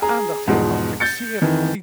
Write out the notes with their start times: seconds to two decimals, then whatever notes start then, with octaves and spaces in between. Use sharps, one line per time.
0.02 G#4 A#5
0.47 E2 G#2 B2 F3
1.00 G6 A6 C#7
1.42 F2 D#3 E3